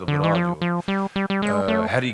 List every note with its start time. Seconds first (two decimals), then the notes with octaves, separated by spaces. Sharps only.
0.08 D3
0.23 E3
0.35 F3
0.62 F3
0.88 G3
1.16 G3
1.30 G3
1.42 G#3
1.68 A3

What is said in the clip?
op de radio. Eh, Harry